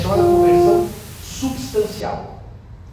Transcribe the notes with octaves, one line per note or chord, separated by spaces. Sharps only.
F4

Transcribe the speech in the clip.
chamada conversão substancial,